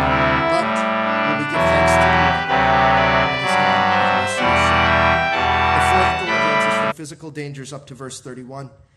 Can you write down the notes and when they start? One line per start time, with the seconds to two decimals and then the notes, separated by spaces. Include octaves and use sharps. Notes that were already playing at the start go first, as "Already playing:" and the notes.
Already playing: D2 C3 G3
0.10 E4
0.57 A2 G3
1.05 D4
1.52 E2 B2 F#3 E4
1.99 G4 B4
2.47 D2 C3 F#3 G4 B4
2.94 B4 D5
3.42 G2 F#3
3.90 C5 E5
4.37 E2 B2 G3 D5 F#5
4.84 E5 G5
5.32 E2 B2 G3 F#5 A5
5.79 F#5 A5
6.26 A2 G3 G5 B5